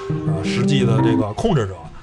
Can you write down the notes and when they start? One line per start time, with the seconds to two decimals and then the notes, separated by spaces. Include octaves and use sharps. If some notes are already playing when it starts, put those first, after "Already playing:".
Already playing: G4
0.10 D#3
0.27 D#3
0.45 G3
0.63 G3
0.80 C3
0.98 C4 E4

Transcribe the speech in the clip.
呃实际的这个控制者。